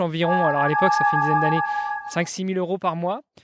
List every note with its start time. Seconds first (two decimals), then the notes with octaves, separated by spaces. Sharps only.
0.23 G#5 A5 D6 G#6